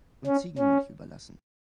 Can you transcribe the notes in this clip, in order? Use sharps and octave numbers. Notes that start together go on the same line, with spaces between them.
C#4
C#4